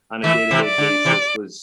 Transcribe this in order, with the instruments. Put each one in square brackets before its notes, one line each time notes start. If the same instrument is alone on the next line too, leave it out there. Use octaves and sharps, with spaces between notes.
[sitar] E3 A3 [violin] E5
[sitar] C3 E3
[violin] D5
[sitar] D3
C3 E3